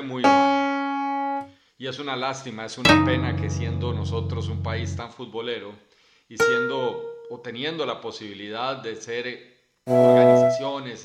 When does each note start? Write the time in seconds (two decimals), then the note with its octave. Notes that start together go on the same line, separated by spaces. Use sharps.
0.24 C#4
2.85 F#2 C#3 E3 D#4 E5
6.40 A#4
9.89 B2 E5